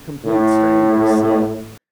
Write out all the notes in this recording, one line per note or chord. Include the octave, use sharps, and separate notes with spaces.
A2